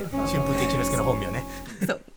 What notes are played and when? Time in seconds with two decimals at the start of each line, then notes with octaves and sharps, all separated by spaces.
0.13 F1 C#4